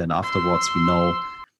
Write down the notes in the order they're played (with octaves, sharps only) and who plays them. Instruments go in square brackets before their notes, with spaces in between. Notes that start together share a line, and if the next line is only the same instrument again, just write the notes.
[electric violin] C6 E6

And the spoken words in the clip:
And afterwards we know